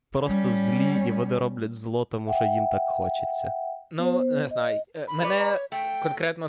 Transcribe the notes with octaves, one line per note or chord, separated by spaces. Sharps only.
G3 C#4
E5 F#5 G5
B3 C5
D#5
B5
B4 C#5 D5
A#5
C#5
A3 G5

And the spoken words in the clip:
просто злі і вони роблять зло, тому що їм так хочеться. Ну, не знаю. Е, мене конкретно